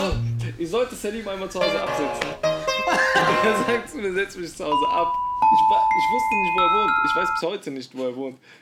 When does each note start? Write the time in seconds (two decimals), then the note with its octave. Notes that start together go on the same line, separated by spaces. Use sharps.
0.11 A#2
1.61 G3 D5
1.86 A#2 C#3
2.43 D#2 D#5
2.67 C5
3.15 F#2 E3
3.27 A#2 C4
4.72 B5
5.42 A5
5.91 C7
6.32 D#7
6.58 E6
6.88 F6